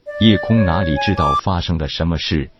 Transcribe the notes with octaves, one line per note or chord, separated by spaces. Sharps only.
D5
C#5
G#5
D6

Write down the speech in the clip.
夜空哪里知道发生了什么事？